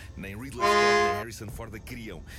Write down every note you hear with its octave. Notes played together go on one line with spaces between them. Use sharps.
G#3 F4